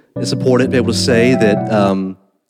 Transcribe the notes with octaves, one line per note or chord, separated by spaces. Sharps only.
B2 F#3 C#4 B4 D5
G2 F#3 B3 E4
C#3 F#3 B3 C#5 E5
E5 G5
B2 A3 E4 D5 F#5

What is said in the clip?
it's important to be able to say that um,